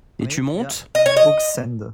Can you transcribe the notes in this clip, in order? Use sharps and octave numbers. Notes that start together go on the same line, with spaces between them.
D#5
C#5
D#5